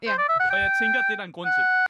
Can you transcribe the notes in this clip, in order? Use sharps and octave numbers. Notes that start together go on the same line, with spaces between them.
C5
D5
E5
F#5
G5
F#5